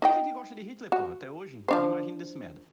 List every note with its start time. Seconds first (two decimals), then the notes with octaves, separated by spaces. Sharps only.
0.02 D#4 D#5 G5
0.92 F#4
1.68 F3 D4 C5